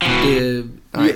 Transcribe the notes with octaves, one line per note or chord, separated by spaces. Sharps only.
B2 E3 F3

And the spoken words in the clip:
Det, vi, Nej.